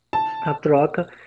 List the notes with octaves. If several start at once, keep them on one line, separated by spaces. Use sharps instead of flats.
A5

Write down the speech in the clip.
A troca